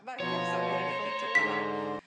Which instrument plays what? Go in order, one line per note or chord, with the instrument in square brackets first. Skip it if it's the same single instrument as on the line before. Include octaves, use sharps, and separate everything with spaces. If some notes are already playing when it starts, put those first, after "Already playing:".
[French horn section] B2 F3 [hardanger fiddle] C5 A#5 [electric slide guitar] C#5
[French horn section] G#2 D3 [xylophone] B6